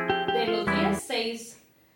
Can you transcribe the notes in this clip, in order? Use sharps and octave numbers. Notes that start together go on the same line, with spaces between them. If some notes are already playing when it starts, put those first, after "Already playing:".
Already playing: F3 C4 E4 G#4
G4
G4
F4
E2 E3 G3 G#3 E4